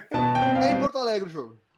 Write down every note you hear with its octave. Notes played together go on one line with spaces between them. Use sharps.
B2 A5
G5
C4
F5
G3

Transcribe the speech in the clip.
é em Porto Alegre o jogo.